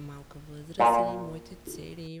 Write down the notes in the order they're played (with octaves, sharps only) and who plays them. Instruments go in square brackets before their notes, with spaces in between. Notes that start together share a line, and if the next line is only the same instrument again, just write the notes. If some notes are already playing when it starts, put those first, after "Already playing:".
[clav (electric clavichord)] A#2